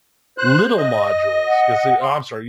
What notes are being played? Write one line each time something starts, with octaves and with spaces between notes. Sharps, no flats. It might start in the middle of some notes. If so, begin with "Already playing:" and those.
C5 F#6
D#5
F#5
C6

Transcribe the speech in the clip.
little modules. Cause oh, I'm sorry.